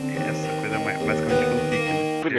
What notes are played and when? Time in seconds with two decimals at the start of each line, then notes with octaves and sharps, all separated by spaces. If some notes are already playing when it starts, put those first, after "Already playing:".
Already playing: D3 C4
0.15 D#2
0.43 D#3
0.72 D#3
1.00 D#2
1.29 D#3 B3
1.57 D#3
1.72 A#3
1.86 D#3